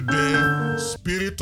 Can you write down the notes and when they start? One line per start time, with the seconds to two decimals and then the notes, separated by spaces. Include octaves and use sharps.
0.08 C#4 E6 G6
0.34 D3 E6 G6
0.59 A#3